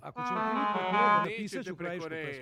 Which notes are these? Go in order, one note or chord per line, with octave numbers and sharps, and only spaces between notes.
B3
A3
G#3
F#3
G#3